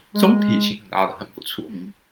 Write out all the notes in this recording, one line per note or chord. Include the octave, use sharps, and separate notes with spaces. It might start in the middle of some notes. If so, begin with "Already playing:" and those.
G#3